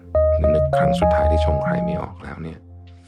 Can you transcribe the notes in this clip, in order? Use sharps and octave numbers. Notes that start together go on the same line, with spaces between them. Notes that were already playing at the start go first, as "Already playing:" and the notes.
D#2 D#5
D#2
D#5
C#3
C#5 F5
F3
D#2 D#5 G#5
D#2
C#3
F3